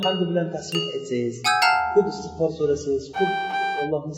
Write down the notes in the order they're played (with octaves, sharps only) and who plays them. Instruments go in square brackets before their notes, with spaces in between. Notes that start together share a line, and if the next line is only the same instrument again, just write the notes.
[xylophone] G#4
G#4 F7
F#5 G#5 D#6 E6 G6 G#6
F5 F#5 A5 A#5 F6 F#6
[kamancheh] G5
G5